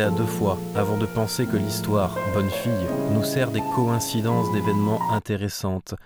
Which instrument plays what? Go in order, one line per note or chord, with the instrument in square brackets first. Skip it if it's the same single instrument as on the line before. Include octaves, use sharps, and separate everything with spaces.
[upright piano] A#2 F3 G#3 A4
A#4
A2 F3 G#3
C5
C#5
C#3 E3 G3 D#5
A5
A#2 F3 G#3 B5
B5
A#5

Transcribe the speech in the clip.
à deux fois avant de penser que l'histoire, bonne fille, nous sert des coïncidences d'événements intéressantes